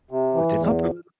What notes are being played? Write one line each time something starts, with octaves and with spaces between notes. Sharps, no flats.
C3
E3
E2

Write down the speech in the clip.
Peut-être un peu.